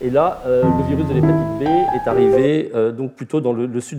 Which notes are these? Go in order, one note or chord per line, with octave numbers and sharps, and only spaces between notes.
F2
D#1
E4
G5
G#5
G4
C5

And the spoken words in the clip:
Et là, euh, le virus de l'hépatite B est arrivé donc plutôt dans le, sud